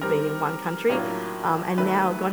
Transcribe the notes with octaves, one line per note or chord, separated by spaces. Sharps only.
D#3 G3 C4 A#4
A2 F#3 A#3 D4 F4
D#3 F#3 A3 B4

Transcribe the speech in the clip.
have been in one country, um, and now God